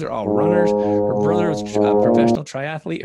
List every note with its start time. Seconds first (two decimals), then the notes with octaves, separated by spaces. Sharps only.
0.25 G#2
0.84 G#2
1.14 G#2
1.74 G#2
2.04 A#2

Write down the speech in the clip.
They're all runners. Her brother was a professional triathlete.